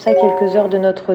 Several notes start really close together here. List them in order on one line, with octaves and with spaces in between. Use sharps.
C#5 G4 F#5 A#5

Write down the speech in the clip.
ça quelques heures de notre